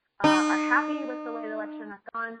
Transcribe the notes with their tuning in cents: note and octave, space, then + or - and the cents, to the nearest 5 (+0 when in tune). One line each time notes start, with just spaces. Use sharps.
D#4 -35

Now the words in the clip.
uh, are happy with the way the election has gone.